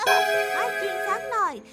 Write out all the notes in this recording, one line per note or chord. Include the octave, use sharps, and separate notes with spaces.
G#4 E5 F#5 G6 G#6 D7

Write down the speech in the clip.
ไม่จริงสักหน่อย